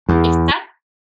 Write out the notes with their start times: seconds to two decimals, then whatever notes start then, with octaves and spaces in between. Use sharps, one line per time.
0.09 E2